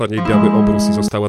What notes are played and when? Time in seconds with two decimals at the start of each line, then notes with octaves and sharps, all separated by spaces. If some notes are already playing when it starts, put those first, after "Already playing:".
0.17 F3
0.25 E4
0.33 G#3